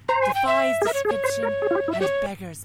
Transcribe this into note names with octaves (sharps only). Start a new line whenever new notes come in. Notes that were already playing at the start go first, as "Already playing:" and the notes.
C5 A#5
G#5
G5
E5
G#4
A#4 E5
C#5
G#4
C#5
C5
A#4
G#4
F4
G4
E4
E5
G4 C#5